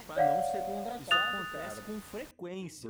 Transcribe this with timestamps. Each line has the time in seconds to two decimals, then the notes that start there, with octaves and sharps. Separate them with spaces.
0.16 C#5 D5 F5 F#5
1.11 D#6 F#6 A6 F7